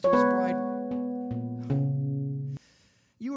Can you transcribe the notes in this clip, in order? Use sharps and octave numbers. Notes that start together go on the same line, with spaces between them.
C#5
G#3 B3 B4
G#3
B3
A#2
C#3